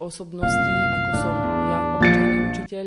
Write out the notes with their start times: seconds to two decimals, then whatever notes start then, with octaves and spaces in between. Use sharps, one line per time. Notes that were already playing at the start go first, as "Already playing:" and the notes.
0.43 F#1 C2 A#2 F5
1.14 A1 D2 A2 D4
1.43 E2
2.00 A#1 A#2 F3 G3 A6 C#7